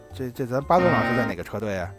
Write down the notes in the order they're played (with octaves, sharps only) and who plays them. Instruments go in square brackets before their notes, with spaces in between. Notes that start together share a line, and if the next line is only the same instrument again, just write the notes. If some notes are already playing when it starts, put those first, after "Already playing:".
[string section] A#2 [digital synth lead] C4 [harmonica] D#4 A#4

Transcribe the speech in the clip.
这这咱巴顿老师在哪个车队啊？